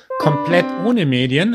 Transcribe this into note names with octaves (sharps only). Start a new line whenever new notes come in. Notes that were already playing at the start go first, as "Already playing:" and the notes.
C5
D4 B4
C4